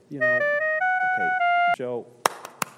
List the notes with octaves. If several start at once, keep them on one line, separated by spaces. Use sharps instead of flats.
D#5
D5
D#5
F#5
F#5
F#5
F5